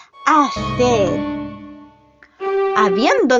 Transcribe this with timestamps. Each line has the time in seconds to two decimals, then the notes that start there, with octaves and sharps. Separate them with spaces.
0.20 C#6
0.56 C2 G#2 A3 D#5
0.90 D4
2.42 G4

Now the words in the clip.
hacer. Habiendo